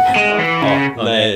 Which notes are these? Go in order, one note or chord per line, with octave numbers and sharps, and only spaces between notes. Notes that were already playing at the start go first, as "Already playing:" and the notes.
Already playing: F#5
G#3
E3
C#3